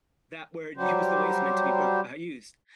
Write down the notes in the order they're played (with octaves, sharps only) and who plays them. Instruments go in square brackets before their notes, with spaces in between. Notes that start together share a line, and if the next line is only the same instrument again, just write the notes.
[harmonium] F#3 G3 G4 C5